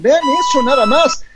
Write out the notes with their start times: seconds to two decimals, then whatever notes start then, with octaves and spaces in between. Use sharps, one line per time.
0.21 B5
0.69 E6